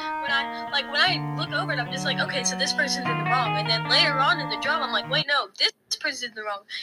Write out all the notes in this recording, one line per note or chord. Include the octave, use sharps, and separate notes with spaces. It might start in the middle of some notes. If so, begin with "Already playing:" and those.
Already playing: D#4
A#3
A#3
D3
D3
F#3
F#3
B3
D#3 F4
F#4
D#3 G#4
A#4
A#3 D4
A#3
A#3
D#3